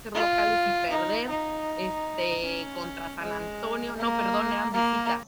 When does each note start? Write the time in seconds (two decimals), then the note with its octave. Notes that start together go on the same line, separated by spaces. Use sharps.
0.15 F4
0.91 D#4
1.29 D#4
2.44 C#4
3.21 G#3
3.98 A#3
4.73 A#3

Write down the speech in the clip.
ser locales y perder este contra San Antonio, no, perdón, eran visita,